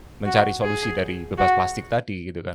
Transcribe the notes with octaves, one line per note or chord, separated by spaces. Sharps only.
F#4
G#4
F#4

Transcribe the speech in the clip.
mencari solusi dari bebas plastik tadi gitu kan.